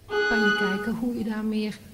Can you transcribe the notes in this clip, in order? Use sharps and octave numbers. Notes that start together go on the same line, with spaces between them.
G#4 F#6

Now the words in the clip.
kan je kijken hoe je daar meer